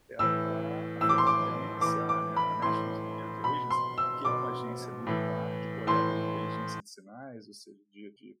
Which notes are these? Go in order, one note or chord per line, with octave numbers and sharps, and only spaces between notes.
A2 E3 E6
A2 E3 E6
D6
C6
D6
A2 E3 D6
D6
B5
A2 E3 C6
B2 B5
C6
E6
B2 D6
A2 E3
A2 E3 C6